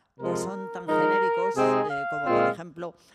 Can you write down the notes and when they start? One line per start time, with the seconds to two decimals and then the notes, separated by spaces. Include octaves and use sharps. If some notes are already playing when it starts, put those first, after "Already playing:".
0.20 C3 F3 G#3 F4 A#4
0.88 F3 G#3 D#4 A#4
1.56 C3 G#3 C4 D#4 G#4
1.90 F5
2.24 A#2 G#3 C4 F4